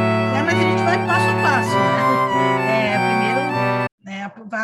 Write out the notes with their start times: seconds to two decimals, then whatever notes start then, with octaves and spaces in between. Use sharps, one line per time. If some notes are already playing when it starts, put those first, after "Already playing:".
Already playing: A2 F#3 E5
0.46 A2 F#3 F#5
0.77 G5
1.07 A2 F#3 A5
1.38 A5
1.68 C3 G3 B5
1.98 C6
2.29 C3 F#3 B5
2.59 A5
2.90 B2 F#3 G5
3.50 B2 G3 A5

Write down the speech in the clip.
Né? Mas a gente vai passo a passo, né? É, primeiro né.